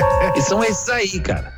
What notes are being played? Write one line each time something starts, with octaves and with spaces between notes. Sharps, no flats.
C5 C#5 A5 A#5 C#6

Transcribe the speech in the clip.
e são esses aí, cara.